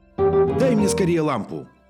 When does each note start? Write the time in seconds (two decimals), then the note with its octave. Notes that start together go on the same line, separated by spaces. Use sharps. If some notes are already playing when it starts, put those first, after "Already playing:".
0.18 E2 G4
0.33 G4
0.48 C#3 E3 G#4
0.63 A4
0.77 E2 A#4